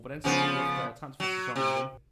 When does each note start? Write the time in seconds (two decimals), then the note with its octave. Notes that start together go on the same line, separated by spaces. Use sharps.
0.24 C#3 F3 B3
1.20 F#3
1.56 C3